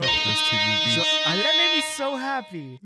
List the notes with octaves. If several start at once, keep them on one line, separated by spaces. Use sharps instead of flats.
D#5 A#5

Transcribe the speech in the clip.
for those two movies. So I, That made me so happy.